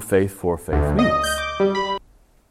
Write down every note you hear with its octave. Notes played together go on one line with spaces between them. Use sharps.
D2
D#5
G6
D6
G3
B5